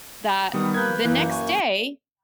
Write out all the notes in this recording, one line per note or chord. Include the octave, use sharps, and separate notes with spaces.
D#3 G3 B3 D#6
A#3 A#4 B4 G6 G#6
F#2 E3 A#3
G#5 C#6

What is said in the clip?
that the next day